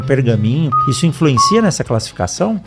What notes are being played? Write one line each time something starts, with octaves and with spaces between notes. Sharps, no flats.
C3
D#6
C#6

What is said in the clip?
pergaminho, isso influencia nessa classificação?